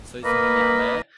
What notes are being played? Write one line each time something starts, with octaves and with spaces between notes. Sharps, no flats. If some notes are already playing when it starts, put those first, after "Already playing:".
A#3 B4 D#5